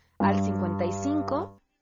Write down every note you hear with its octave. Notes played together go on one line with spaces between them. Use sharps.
G2 G3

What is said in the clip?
al 55